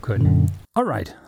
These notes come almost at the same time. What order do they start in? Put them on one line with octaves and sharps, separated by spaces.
A#2 D3 F#2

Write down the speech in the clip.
können. Alright,